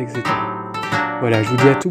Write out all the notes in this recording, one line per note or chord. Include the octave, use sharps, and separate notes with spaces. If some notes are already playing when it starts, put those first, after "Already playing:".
Already playing: A3 D4
F#4
A2 F#3 C4 D#4 G4
A4
G4
A#2 F#3 A#3 D4 F#4
A#4
A4
C3 F#3 A#3 D4 G4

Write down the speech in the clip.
etc. Voilà, je vous dis à tout